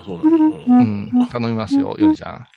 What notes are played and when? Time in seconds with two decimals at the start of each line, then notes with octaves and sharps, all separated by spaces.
0.23 D#4
0.30 E4
0.38 D#4
0.67 B3
1.12 B3
1.71 C#4
2.00 D#4